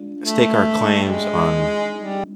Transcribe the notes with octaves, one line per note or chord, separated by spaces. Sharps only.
A3
G3
G#3
G3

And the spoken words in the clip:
stake our claims on